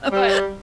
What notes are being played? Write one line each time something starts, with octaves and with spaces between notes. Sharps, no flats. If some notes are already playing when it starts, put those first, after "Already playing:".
G3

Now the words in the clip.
but